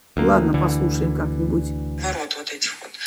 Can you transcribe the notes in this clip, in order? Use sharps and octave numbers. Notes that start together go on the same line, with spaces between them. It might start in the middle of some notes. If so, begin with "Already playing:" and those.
D2 A#3
D2 D3 E3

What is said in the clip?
Ладно, послушаем как-нибудь. Ворот вот этих вот